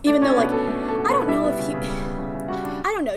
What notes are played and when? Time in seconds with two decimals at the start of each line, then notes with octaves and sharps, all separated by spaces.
0.07 A3 D4 D5
0.22 C#4 D4 C#5
0.32 C#5
0.37 B2 B3 B4
0.52 B2 A4
0.67 A3 A4
0.82 D4
0.88 A4
0.98 B2
1.09 B2 B3 B4
1.28 G3 E4 E5
1.44 B3
1.59 C#3
1.74 C#3
1.88 G3
2.03 B3
2.18 C#3
2.34 C#3
2.48 G3 F#4 F#5
2.64 D4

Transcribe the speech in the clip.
Even though, like, I don't know if he. I don't know.